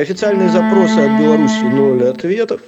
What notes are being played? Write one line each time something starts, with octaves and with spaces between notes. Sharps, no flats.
A3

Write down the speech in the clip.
Официальные запросы от Беларуси ноль ответов.